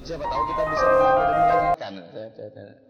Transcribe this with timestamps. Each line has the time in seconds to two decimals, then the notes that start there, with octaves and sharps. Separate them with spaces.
0.24 A#5
0.35 C6
0.57 D#5
0.67 D#6
0.77 C5 D6
0.87 D#6
1.01 G5
1.17 F5
1.33 D#5 F5
1.50 C5